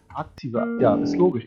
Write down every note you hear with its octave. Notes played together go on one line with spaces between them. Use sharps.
A#3
E1